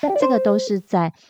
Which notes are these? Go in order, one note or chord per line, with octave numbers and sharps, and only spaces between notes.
D4
G4
D5
C5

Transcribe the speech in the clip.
这个都是在